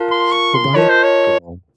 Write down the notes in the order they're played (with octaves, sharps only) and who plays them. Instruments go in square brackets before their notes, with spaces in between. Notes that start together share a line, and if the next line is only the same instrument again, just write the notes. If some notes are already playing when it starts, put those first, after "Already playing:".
Already playing: [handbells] F4 A#4 F5 A5
[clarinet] C6
C#6
C6
[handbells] F4 A#4 D#5 A5 [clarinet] C#5
[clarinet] C5
C#5